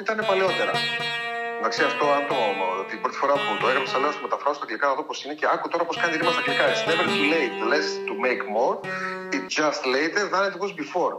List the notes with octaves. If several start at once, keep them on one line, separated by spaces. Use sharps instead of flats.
A3
A#3
A#3
A#3
B3
A#3
A3
G#3
G3
G#3
A#3
B3
A#3
A3
G#3
G3
F#3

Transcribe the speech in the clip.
ήταν παλαιότερα. Εντάξει, αυτό αν το, την πρώτη φορά που το έγραψα, λέω στο μεταφράσω στα αγγλικά να δω πώς είναι και άκου τώρα πώς κάνει ρήμα στα αγγλικά. It's never too late, less to make more. It's just later than it was before.